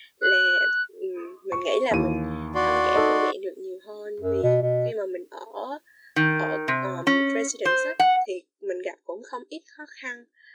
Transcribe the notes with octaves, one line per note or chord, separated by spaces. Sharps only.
F#6
C#6
D#2 E3 D#7
F#4 D5 C6
D#4 A4
F#2
B2
B2
D#3
C3
C#4
C5
F#5